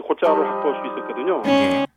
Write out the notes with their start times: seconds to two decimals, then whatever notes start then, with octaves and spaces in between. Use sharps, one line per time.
0.24 F3 G3 D#4
1.45 C#4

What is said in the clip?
곶자월을 확보할 수 있었거든요. 예.